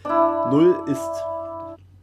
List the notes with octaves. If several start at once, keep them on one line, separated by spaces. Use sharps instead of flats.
D4 E4